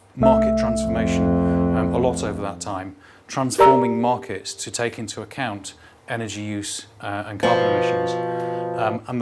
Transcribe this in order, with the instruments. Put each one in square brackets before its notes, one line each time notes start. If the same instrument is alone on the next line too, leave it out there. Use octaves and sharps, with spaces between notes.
[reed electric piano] C2 A3 E5
[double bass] F2
[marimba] G4 A#4 D5 A#5 E6
[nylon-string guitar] B2 F3